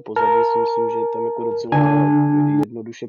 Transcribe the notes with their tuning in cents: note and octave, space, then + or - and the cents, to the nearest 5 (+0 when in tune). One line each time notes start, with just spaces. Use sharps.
A#4 +0 A5 -20
D3 -25 D4 +5 G#5 -10